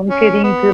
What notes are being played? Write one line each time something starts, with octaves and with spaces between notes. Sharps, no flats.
C#4
B3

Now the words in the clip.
um bocadinho de